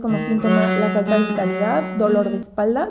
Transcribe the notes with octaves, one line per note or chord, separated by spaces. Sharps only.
D#3
F#3
G#3
F#3
A#3